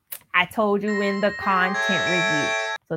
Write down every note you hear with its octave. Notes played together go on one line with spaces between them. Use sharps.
C6 E6 A#6
G4 G#4 C6
A4 C#5 E5 G5 G#6
D7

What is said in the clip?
I told you in the content review. So